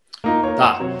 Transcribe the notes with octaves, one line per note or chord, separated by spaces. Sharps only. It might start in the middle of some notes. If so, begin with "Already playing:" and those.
A#3 D#4 F4
A#4 C#5
F#5 C6 E7
C3 F#3 C#5